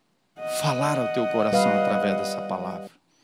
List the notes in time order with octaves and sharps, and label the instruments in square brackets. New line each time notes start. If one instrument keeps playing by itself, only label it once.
[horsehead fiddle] D#5 F#5
[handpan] G3 B4 F5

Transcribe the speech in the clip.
falar ao teu coração através dessa palavra.